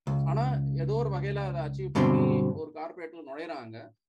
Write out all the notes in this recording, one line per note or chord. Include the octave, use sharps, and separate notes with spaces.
C#2
G2 B2 D3 F#3 C4